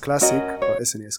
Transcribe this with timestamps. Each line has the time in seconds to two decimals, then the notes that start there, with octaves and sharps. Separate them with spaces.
0.21 C#4 F#4 A#4 D#5
0.62 C#5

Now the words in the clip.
קלאסיק ב-SNES